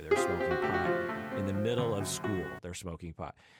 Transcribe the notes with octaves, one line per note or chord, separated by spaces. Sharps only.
G#4
C4 F4 G4
C4 G4
F#4
A3 G4
F#4
F3 F4
A3
C4
F3
D3
F#2
F#2 F#4